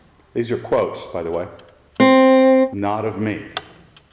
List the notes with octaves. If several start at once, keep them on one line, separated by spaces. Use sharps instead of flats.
C4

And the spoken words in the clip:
These are quotes, by the way. Not of me.